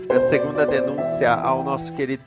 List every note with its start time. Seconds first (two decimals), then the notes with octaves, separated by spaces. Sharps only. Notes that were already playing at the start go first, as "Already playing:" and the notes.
Already playing: F#3
0.10 B2 C5
0.32 D5
0.54 B2 D5
0.68 C5
0.76 D5
0.98 E3 E5
1.28 F#5
1.43 E3
1.57 G5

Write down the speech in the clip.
pra segunda denúncia ao nosso querido